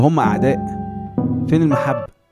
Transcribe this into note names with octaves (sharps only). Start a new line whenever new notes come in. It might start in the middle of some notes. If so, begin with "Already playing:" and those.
C#2 G2 C#3 F#3 G#3 G5
F#2 A#2 D#3 B3 C4
C#5 D5 A5 D6 E6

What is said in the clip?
هم أعداء فين المحبة؟